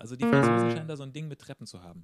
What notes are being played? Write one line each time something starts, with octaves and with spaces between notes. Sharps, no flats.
A#3
C#3
A#2